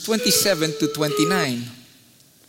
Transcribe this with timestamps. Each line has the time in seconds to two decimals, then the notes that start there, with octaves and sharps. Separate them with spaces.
0.18 B4
0.33 A4
1.08 G#4